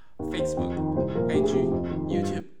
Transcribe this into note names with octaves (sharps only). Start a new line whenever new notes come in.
D#2
D#3 C5
F2
D#3
C2 C5
A#2 F3 A#4
D2 G4
G#4
C3 F3 G4
F2
D#3
G2 F4